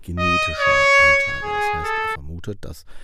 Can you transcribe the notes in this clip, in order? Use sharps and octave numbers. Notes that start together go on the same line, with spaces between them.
D#5
C#5
G#4
A4